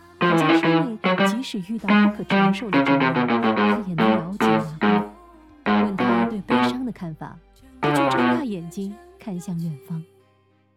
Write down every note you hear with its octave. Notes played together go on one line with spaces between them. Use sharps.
F3
E3
D#3
E3
E3
F#3
G3
G#3
G3
C#3
C#3
C3
B2
A#2
A2
G#2
A2
A2
G#2
G#2
B2
A#2
B2
D3
C#3
C3
B2